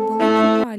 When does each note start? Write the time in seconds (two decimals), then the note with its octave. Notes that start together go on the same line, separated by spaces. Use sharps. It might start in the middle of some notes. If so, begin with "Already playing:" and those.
Already playing: C4 A4
0.19 A3 E4